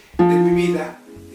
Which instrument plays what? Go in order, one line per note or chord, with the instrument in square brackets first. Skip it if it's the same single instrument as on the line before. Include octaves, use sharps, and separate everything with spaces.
[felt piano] F3